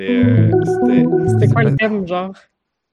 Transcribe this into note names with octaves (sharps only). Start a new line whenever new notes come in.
B3
A2
E3
F#4
F#4
B3
E3
F#4
A2
C#3
C#3